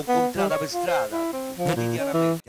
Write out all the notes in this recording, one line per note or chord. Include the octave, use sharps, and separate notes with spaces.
B3
G3
C#5
F4
C5
E4
C4
F3
A#2
C#4
E3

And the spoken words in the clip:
incontrata per strada quotidianamente.